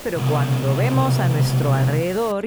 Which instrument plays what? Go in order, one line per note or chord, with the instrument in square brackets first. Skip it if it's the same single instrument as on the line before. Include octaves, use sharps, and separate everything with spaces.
[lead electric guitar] C2 B2